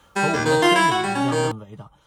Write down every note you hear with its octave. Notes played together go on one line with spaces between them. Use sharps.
G3
D#2
D#3
F4
E4
F#4
G3
C#4
D#3